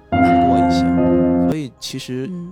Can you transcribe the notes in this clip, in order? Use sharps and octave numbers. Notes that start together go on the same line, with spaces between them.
F2 F5
F3
F3 D#5